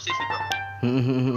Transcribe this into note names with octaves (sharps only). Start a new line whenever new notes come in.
C6
A#5
A5
A5
G5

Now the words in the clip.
osis itu. Mm-mm.